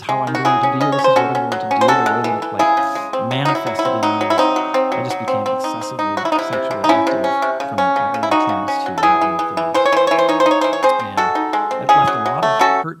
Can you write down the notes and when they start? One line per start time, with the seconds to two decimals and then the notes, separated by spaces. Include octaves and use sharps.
0.09 G#3
0.27 D#3
0.35 F#4
0.45 F#3 E4 G#4
0.63 C#4
0.81 C#4 D#5
0.92 C#5
0.99 C#4
1.04 C5
1.16 C#4 F#4 A4
1.35 C#4
1.52 F#3
1.71 C#4
1.81 C5
1.88 G#3 F#4 A4
2.06 G#3
2.24 E3
2.42 E3
2.59 C#3 E4 G#4
2.77 C#3
2.95 G#3
3.13 C4
3.31 F#3
3.45 F#3 D#4
3.55 E4
3.67 F#3
3.79 E4
3.85 C4
4.03 F#3 D#4
4.21 F#3
4.30 E4
4.38 C4 D#4
4.56 F#3
4.74 C4
4.92 F#3
5.10 F#3
5.28 C4
5.46 C4
5.64 D#4
5.81 C4
5.99 D#4
6.17 F#3 F#4
6.25 E4
6.32 D#4
6.35 C3 E4
6.53 C3
6.71 C3
6.84 D#4
6.89 C#4 E4
7.07 C3
7.24 C#4
7.42 C3
7.60 C#3
7.78 C#4
7.96 C#3
8.14 C#3
8.23 E4
8.31 C#3 D#4 F#4
8.49 C#3
8.68 C#4
8.86 F#3
8.98 A4
9.03 E3 E4 G#4
9.21 E3
9.39 E3
9.57 E3
9.74 E3 C5
9.86 C#5
9.92 E3 C5
10.07 E3 C#5
10.19 C5
10.29 D#4 C#5
10.40 C5
10.46 D#4
10.51 C#5
10.61 E3 C5
10.73 C#5
10.83 C4 G#4 C5
10.99 C4
11.17 G#3 F#4 A4
11.35 D#4
11.53 G#3
11.71 C4
11.89 C#4 E4 G#4
12.07 F#3
12.26 F#3
12.43 A3
12.60 C#4 F#4 A4